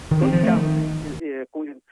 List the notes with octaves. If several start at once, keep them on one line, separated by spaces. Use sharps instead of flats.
D#3
C4
F3
A3
D#3